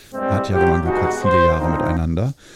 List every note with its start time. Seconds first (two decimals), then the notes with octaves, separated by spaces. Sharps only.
0.14 C2 G2 C3 G3 G#3 C4
0.54 F#3 F4 G4
0.84 C#2 G2 B2 D#4 F#4 G#4
1.24 C5
1.58 D#3 F3 A#3 C4 D4 D#4